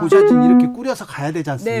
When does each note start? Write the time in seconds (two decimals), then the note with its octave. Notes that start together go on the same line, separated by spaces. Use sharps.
0.12 G4
0.21 G#4
0.31 B3